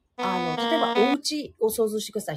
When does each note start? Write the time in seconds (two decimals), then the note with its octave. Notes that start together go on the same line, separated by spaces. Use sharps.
0.19 B3
0.57 A#3
0.95 B3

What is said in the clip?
あの、例えばお家を想像してください。